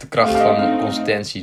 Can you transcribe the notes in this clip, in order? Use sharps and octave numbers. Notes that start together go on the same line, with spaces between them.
A3 C4 G4 F5
F5
D#5
A3 C4 D#4 F5